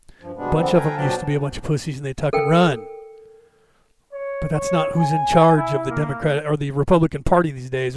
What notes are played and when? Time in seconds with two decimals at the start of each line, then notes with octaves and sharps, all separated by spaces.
0.20 G2 F3
0.37 B2 G3 G#3 B3 D4
0.54 D3 E3 F3 G3 B3 C4
0.75 A4 B4 F5 G5 G#5 A#5
0.96 B2 F3 F#3 D4 G5 A5
2.33 A4 A#4 G5
4.13 C#5
4.54 C#5
4.98 G#5
5.57 E4
5.90 A#3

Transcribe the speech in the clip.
A bunch of them used to be a bunch of pussies and they tuck and run. But that's not who's in charge of the Democratic or the Republican Party these days,